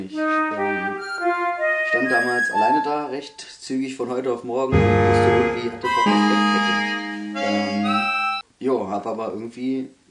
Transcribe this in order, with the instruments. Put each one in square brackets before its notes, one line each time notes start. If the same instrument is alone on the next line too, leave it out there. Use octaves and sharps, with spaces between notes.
[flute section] D#4
G4
F6
F4
D#5
G#6
A5
[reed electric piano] D2 G2 [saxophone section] A#2 F3 G#4
[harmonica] C5 B5
[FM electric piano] G#3 D#4 [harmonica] A#3 G#4
[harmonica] C#4 F5
G5 E6